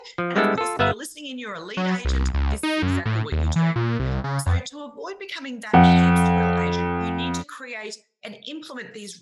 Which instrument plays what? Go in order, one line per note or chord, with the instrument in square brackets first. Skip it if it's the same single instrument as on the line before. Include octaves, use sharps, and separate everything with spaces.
[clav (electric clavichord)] F3
G3 G#3 B3 D4 E4 A4
F4 A4
G1 B3 B4 E5 F5 A#5
[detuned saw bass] F#3
C2
C#2
D#4
F#2
A2
D#2
E3
A#2
C2
C#3
F2
[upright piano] F2 F#5